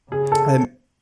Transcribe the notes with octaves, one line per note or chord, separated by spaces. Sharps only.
C#3 G#4
A4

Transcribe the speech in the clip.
um